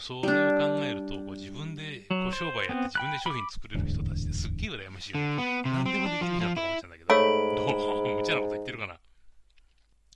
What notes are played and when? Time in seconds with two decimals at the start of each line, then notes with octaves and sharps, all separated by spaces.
0.23 G3 D4
2.10 F#3
2.33 C5
2.69 B3 C4
2.95 G5 B5 F#6
3.26 B5 D6
3.74 D1 E2 G#2 D3
5.15 D3
5.38 B3
5.65 C3
5.86 C4
6.06 D4
6.21 F3
6.41 F3
6.57 E4
7.10 G#2 A3 A4 C#5 F5 B5 D7